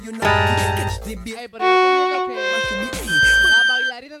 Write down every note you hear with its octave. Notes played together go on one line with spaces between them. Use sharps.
F#2 A2 G3 G#3 A5 A#5
F#4
C5
G6